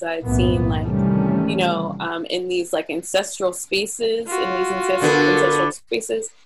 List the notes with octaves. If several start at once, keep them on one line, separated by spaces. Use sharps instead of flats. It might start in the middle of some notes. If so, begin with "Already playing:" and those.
B1 F#2 A2 E3 A#3 B3
C3 D#3 E3 G3 A3 C#4
F4 F#4
D3 B3 A4 A#4